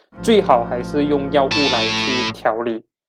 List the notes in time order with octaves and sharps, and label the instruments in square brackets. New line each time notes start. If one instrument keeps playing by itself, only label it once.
[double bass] A1 F3
[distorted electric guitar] A2 A5